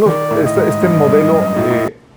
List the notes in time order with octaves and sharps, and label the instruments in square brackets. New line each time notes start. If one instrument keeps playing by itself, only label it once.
[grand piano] D#3 [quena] D5
[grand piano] A2
[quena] D#5
[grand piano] G#2
G2
G2
F#2
A2
A2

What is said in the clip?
los, este, este modelo, eh,